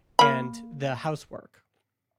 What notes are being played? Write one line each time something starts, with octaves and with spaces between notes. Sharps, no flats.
A#3 B5